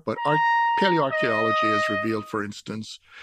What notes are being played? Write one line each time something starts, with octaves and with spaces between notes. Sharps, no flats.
A#5
D#5